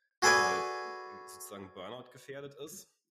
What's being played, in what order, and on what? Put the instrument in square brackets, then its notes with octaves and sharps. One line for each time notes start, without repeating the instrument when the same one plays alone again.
[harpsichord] F#4 G#4 A4 B4 D5 G#5